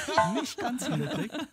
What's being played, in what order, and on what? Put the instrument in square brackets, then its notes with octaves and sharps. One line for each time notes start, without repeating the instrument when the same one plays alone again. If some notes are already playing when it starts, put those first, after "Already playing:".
[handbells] E5 A5 C6 F#6 G6